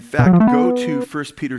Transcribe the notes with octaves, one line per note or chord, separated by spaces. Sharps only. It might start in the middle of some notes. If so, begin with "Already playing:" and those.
B2
F#3
F3
A3
B3